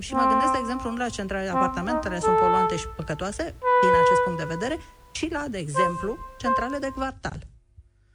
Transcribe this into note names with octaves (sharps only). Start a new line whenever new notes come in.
C4
C4
D#4
A4
B4
C5
C5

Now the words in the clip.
Și mă gândesc, de exemplu, nu la centrale de apartamentele sunt poluante și păcătoase din acest punct de vedere, ci la, de exemplu, centrale de quartal.